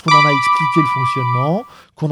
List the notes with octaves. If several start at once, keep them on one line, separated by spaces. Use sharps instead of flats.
B5 D6